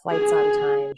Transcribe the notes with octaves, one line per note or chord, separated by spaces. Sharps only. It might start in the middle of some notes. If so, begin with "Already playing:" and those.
G#4